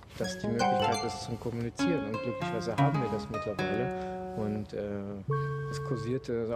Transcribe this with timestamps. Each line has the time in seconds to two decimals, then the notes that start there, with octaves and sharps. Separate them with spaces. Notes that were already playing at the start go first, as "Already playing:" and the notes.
0.22 F#3 G#6
0.44 G#3
0.59 G3 C5 F#5 G5 F#6 G6
0.80 G#2 A4 F5 A5 F#7
0.92 D6 C7
1.79 C#4
2.14 C5
2.41 F3
2.78 C#3
2.94 G#3
3.34 D#5
3.59 F#3
5.28 C#3 A4 C#6 G6